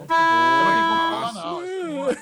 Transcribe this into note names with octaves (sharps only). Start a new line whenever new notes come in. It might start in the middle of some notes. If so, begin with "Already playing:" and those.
E4